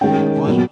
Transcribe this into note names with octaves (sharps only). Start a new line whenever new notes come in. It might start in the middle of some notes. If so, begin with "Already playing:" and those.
D#3 G#3 C#4 G5
A#2 F#3 B3